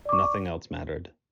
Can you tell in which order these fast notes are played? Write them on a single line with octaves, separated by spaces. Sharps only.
D5 D6 C#6